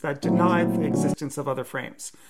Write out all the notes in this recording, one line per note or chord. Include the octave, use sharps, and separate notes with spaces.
A#2 F#3 A3 C4 E4
D3 F#3 A3 C#4 F#4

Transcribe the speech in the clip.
that deny the existence of other frames.